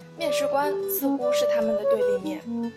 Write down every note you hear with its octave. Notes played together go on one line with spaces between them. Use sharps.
D5
G4
C#4
D5
C#5
B4
D#4
A#3